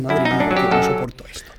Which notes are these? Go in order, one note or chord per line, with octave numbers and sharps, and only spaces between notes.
F#2 E4
D#4
F#2
D4
F#3
G4
F#2 A4